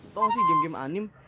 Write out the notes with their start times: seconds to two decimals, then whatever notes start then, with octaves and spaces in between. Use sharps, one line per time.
0.21 C6
0.29 A#5
0.37 C6